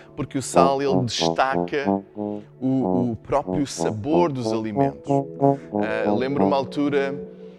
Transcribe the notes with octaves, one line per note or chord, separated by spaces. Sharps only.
F2
F#2
E2
F2
G2
G#2
F#2
F#2
E2
F2
A2
C#3
C#3
C#3
G#2
G#2
G2